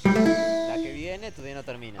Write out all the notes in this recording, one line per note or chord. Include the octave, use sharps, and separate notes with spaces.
G3
A3
E4